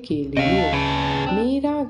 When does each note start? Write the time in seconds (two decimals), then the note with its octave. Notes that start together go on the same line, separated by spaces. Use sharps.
0.37 C3 C#4 D#5 F5
0.58 A5
0.73 C#3 G#4 B4 A5
1.27 C4 D4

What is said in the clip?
के लिए। मेरा